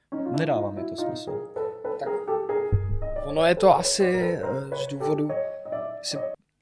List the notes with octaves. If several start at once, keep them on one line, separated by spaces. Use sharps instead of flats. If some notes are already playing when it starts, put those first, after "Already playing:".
C#4 D#4
F4
D4 E4
D#4 F4
E4 F#4
D#4 F4
G#4 A#4
A4 B4
A4 B4
G#4 A#4
G4 A4
G#4 A#4
D#5
D5
C#5
C5
A4 B4
B4 C#5
C5 D5
A#4
A4 B4
A#4 C5
B4 C#5
G4 A4
C#5 D#5
D#5
D5 E5
D5
C#5 D#5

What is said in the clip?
nedává mi to smysl. Hmm. Tak ono je to asi eh, z důvodu asi